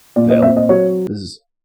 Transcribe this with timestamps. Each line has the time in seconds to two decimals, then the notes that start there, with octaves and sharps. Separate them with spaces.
0.16 A#2 D5
0.30 D#5
0.42 C4 E5
0.57 D#5
0.69 F#3 C#5